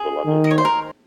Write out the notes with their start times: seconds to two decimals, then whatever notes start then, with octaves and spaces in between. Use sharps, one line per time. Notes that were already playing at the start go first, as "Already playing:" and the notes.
Already playing: G#4
0.26 D#3
0.44 D#5
0.51 C#5
0.58 C5
0.65 A#4